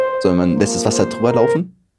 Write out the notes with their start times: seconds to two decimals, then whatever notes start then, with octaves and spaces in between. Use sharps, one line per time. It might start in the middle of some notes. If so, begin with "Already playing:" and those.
Already playing: C5
0.55 C3 F3 A#3
0.91 C5
1.25 A#4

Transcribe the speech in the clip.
Sondern man lässt das Wasser drüber laufen.